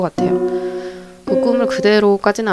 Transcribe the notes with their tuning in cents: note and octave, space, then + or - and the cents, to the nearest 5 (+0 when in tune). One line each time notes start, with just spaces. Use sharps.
F#3 -20 B3 +5 F4 +35
C4 +5 C#5 -40